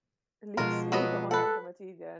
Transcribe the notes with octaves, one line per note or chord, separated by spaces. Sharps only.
B2 F3 G#3 F4 A#4
F#3 B3 D#5
A4 B4 F#5